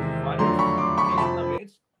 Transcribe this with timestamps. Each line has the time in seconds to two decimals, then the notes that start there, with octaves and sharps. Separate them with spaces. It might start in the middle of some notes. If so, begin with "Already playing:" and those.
Already playing: E2 C3 D#3 G#3
0.39 F2 D3 F#3 A3 A#5 C6
0.59 B5 C#6
0.78 C6 D6
0.98 B5 C#6
1.11 C6
1.17 F2 C3 F3 A5 B5